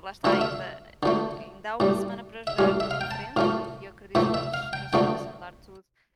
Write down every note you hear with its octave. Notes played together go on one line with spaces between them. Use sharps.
D3 F3 A3 E5
F5
E5
D3 F3 A3
A2 G3
E5
A2 G3 F5
E5
F5
G5
A5
A2 F3 A3 F5
A2 F3 A3 E5
E5
F5
G5
D3 F3 A3 G5